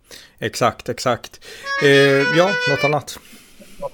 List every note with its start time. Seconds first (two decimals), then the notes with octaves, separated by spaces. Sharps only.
1.65 C#5
1.78 D#4
1.91 G#4
2.07 C#4
2.19 B4
2.32 A4
2.46 B4
2.60 B4
2.76 D5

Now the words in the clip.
exakt, exakt. Eh, ja, något annat?